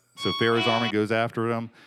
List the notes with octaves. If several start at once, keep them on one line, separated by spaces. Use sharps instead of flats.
C#6
E4 F#4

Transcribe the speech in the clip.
so Pharaoh's army goes after them,